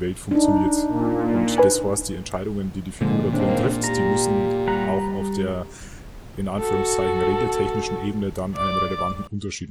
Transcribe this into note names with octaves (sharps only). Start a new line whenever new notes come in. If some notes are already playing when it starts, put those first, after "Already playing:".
D4 D#4
A#2
B4 G#5 F#6
A#2 D3 F3 G#3
D#2 D#3 G#3 A#3 C4 D4
G4 A#5
G3 B4 F#5 A#5
F#4 A4
D5 D6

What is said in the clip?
Welt funktioniert. Und das heißt, die Entscheidungen, die die Figur da drin trifft, die müssen auch auf der in Anführungszeichen regeltechnischen Ebene dann einen relevanten Unterschied